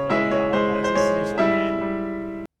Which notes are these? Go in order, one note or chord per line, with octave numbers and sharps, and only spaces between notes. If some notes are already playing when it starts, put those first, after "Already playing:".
Already playing: C#3 C#5
G#3 E4 E5
C#5
G#3 C5
C5
G#3 C#5
G3 E4 E5
G3